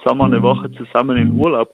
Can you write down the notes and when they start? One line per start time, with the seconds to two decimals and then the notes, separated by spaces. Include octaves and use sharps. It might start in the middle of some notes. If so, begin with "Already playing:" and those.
0.22 B2 G3 C#4
1.17 G#2 D#3 A#3 C#4